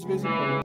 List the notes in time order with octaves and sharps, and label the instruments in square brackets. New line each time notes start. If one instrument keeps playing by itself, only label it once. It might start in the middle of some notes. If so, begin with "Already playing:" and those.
Already playing: [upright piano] C#2
C#3 G#3
[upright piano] C#2 [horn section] E3
[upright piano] C#3 G#3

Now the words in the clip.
de vez em quando.